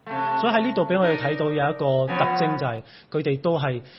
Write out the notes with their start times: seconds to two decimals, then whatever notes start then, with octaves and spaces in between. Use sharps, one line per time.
0.06 C3 A3
1.01 D4 D#4 A#4
2.08 F3 B3 C#4